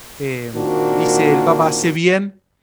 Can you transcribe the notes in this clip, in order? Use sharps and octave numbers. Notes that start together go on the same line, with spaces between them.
A#2 D#3 A#3 C4 D4 F#4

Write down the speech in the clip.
Eh, dice el Papa, hace bien